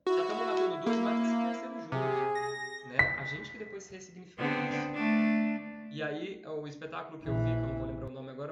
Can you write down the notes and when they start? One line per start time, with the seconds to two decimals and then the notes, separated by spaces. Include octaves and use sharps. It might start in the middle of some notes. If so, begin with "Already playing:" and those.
0.07 E4 F#4
0.86 A#3
1.92 C3 G#4
2.35 A#6
2.99 B6
4.38 D3 B3 C4
4.94 A3 D4
7.24 A#1 E3